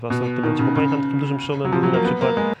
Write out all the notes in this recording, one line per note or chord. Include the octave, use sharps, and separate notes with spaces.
B2
D#3
C#3
C#3
F#3
F3
F#3
A#3
B3
A#3
G#3